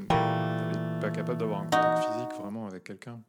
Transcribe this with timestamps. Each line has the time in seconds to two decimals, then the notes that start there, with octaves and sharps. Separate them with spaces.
0.10 A#2 E3 G3 A3 A#3
1.72 D#4 F#4